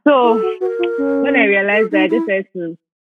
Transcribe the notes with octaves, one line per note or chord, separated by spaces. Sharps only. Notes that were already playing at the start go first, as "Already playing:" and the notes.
E4 A4
F#4
F#4 B4
A#4
F4
C#4
A4
D#4
E4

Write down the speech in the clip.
So when I realized that, I just had to